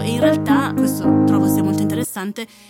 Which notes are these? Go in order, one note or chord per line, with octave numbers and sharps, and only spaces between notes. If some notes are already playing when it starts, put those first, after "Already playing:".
Already playing: G#2 D#3
D#4
C#4
C4
G#2 D#3 C4